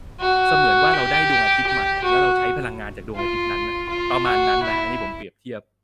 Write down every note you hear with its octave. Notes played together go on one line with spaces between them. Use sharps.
F#4
G4
G4
F#4
F4
F4
F#4
E4